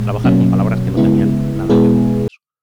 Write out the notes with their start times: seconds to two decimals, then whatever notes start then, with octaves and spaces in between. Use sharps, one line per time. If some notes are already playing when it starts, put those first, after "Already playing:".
Already playing: A#2 G#3
0.24 B2 F#3 A#3 C#4
0.97 C#3 G#3 B3 E4
1.70 B2 G#3 B3 E4 G#4